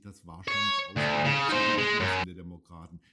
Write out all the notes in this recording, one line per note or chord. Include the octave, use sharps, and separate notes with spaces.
C#5
D2
C#3
D#4 C5
G#3
F#2